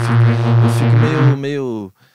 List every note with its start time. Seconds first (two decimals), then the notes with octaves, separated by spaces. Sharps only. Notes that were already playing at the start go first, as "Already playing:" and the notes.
Already playing: A#2
1.06 C3